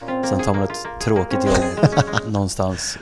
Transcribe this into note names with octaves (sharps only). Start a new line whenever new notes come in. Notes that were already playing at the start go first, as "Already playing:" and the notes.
Already playing: A#2 C#4
C4 F4
A#3
G#4
A#3
F4
A#3
G#4
A#3
C4 C#4
G#3
G#4
G#3
C#4
G#3